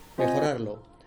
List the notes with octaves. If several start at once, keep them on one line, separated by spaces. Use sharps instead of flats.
C4 F4 C5 D#5 G#5